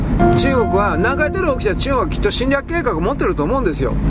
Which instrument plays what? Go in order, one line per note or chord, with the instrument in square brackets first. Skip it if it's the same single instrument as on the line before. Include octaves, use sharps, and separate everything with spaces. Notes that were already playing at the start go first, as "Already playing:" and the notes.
[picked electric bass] D#1 A#3 [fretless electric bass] F2 F#3 [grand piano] F4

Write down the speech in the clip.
中国は南海トラフ起きた中国はきっと侵略計画を持ってると思うんですよ。